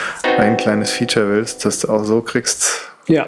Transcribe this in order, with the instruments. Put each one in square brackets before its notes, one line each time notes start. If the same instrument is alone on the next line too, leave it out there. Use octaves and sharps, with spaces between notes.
[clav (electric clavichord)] B3 C4 D#4 F#4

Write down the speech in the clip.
ein kleines Feature willst, das du auch so kriegst, Ja.